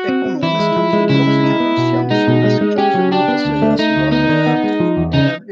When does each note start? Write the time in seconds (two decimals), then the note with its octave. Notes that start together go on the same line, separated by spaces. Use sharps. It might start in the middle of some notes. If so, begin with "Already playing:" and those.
Already playing: F#4
0.09 C4
0.26 C4
0.43 E3 E4
0.59 G#3
0.76 F3
0.93 G#3
1.09 C#3 E4
1.27 G#3
1.44 D#4
1.60 B3
1.77 B2
1.94 B3
2.11 G#3 D#4
2.27 B2
2.44 G#3
2.61 G#3
2.78 C#4 G4
2.95 F#3
3.12 D4 G4
3.28 B3
3.45 D2
3.62 A3
3.79 A3 D#4
3.96 D2
4.12 B3 D#4
4.29 D#3
4.47 B3
4.64 G#3
4.80 F3
4.97 E2
5.13 C#3 D#4